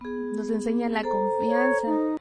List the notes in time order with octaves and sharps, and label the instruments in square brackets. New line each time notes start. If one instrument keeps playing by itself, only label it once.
[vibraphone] B3 G#4
A4 C5 A#5
[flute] C#5
D#4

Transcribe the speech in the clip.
nos enseña la confianza,